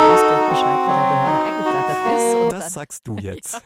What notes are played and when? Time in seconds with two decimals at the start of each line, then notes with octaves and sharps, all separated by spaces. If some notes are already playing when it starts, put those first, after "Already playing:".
Already playing: D#4 A4
0.08 F#4
0.48 C4
0.86 F#3
1.26 D#4
1.66 F#4
2.04 A#3